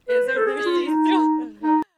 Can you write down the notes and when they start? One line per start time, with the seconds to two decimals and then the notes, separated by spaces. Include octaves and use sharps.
0.08 B4
0.27 C5
0.37 A4
0.46 G#4
0.66 F4
0.85 D#4
1.62 D#4